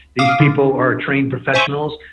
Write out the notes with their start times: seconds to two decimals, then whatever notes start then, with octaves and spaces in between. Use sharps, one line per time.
0.19 F5 D6 D#6
0.40 D3
1.54 C5 E5 G#5 C#6